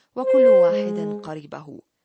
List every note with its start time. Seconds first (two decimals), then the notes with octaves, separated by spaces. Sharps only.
0.25 C5
0.69 G#3